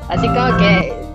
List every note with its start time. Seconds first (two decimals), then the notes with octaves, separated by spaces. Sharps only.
0.13 A1 C3 F5 E6
0.50 F3 C#6 G6